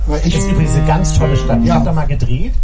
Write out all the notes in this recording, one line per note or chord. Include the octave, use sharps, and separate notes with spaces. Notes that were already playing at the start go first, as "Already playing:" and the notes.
G3
D#3
C3
A#2